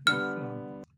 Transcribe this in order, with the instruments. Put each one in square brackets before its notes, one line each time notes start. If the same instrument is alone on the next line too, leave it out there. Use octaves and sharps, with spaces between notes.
[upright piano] D3 G3 B3 [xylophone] F6